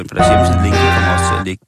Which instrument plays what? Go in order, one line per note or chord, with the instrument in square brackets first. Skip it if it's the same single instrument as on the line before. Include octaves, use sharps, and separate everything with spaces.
[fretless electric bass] F2 F3 [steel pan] D#5 F#5
[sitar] A#2 G4